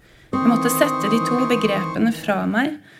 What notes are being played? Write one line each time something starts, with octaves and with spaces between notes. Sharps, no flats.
D#3 E3 C4 C5 C#6 D#6